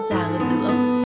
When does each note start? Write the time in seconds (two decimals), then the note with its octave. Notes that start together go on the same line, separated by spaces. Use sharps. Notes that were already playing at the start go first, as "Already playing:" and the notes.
Already playing: A4
0.11 G#2
0.40 B3
0.69 B3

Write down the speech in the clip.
gia hơn nữa.